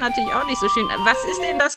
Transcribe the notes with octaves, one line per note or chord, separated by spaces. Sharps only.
G5
D6
B5
D6
C6
A#5
C5
F#4
F5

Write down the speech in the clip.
natürlich auch nicht so schön. Was ist denn das